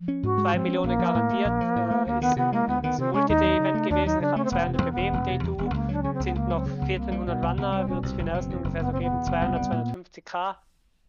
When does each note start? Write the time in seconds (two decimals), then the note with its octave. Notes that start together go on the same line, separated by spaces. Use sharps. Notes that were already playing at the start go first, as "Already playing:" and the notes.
Already playing: F3
0.08 C#4
0.23 G#2 F#4
0.38 G#3
0.54 F3 C4
0.68 C#4
0.84 A#1 A#3
0.99 F3
1.15 A2
1.30 A3
1.45 A#1
1.61 F3
1.76 A2
1.91 A3
2.07 D2 A#3
2.21 D#3 B3
2.36 C3 B3
2.53 G#3 A#3
2.68 D2 B3
2.82 D#3 B3
2.98 C3 C4
3.13 G#3 C#4
3.28 D#2 D#4
3.44 F#3
3.60 C#3
3.74 A3
3.90 D#2 D4
4.06 F#3 D#4
4.20 C#3 D4
4.36 A3 C#4
4.44 C4
4.51 E1 B3
4.67 C3
4.72 C4
4.82 E2
4.92 B3
4.97 E1
5.13 E1
5.28 C3
5.44 E2
5.58 E1 B3
5.74 C#2 A#3
5.89 F#3 D4
6.02 C#3 C#4
6.13 C4
6.20 C#2 B3
6.35 C#2 A#3
6.50 F#3 C4
6.66 C#3 C4
6.76 B3
6.81 C#2
6.96 C2 A#3
7.12 G3
7.26 B2 B3
7.42 C2
7.57 C2 B3
7.72 G3 C4
7.88 B2 C#4
8.03 C2 C4
8.19 F#1
8.34 B2
8.50 E2
8.64 F#1
8.79 F#1 B3
8.91 B2 C4
9.01 B3
9.11 E2
9.26 F#1
9.42 C2
9.56 G3
9.72 A#2